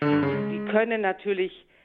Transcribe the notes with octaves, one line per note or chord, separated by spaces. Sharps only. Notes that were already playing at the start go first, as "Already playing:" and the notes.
D3
G2
C#3
G#3